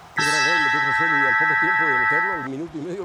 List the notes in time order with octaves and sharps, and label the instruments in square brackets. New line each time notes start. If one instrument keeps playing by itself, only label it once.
[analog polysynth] A5 E6 G6 G#6 A#6 B6